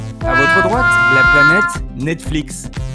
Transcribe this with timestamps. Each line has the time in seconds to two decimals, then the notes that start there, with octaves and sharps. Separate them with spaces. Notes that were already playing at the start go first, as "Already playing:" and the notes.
0.24 E4
0.72 F4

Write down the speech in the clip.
À votre droite, la planète Netflix.